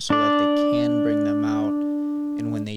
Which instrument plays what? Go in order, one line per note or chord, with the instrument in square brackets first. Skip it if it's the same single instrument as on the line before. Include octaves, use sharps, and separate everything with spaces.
[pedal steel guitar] D4 D5